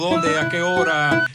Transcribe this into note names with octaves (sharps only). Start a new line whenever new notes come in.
E4
E6
D4
E4 F#6
F#4
E4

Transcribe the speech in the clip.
¿Dónde? ¿A qué hora?